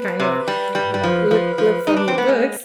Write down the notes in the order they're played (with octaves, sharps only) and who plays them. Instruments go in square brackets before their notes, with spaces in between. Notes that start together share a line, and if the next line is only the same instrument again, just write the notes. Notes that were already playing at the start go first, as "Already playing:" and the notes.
Already playing: [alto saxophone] B4
[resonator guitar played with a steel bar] C3
G3
G3
G3
F3
F3
F3
D#4
D4
C4
B3
G#3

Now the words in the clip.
kind of mm-hmm. look look from your books